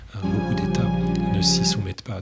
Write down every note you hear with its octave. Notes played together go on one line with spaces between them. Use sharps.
A#1 C#3 F3 G3 G#5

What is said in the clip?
beaucoup d'États ne s'y soumettent pas.